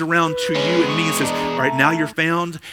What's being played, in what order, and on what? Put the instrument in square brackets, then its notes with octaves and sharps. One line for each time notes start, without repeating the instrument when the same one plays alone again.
[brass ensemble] B4
[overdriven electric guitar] E2 G#3 [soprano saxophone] C#4
[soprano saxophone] C#6
[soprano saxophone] D4 [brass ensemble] A#5
[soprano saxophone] A3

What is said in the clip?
around to you and me and says, All right, now you're found.